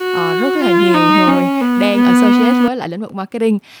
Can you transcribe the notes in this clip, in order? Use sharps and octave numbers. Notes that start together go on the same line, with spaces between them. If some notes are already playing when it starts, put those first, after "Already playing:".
Already playing: F#4
F4
D#4
C#4
B3
B3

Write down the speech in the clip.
uh, rất là nhiều người đang associate với lại lĩnh vực marketing.